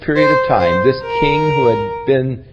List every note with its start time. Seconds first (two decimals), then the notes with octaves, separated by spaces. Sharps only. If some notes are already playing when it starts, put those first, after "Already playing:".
0.16 C5
0.60 C5
1.03 A#4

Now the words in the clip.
period of time, this king who had been